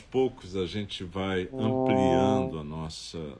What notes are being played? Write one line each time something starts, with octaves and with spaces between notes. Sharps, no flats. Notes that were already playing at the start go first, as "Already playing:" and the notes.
C3